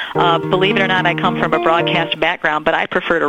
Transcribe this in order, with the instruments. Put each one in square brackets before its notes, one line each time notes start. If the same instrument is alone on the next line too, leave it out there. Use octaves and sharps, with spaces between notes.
[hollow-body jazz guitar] D#3 [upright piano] G4 A#4
[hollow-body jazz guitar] D#3
A#3
D#3
A#3
F4
[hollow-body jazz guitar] D#3 [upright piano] A#4 D5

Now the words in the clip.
uh, believe it or not, I come from a broadcast background, but I prefer to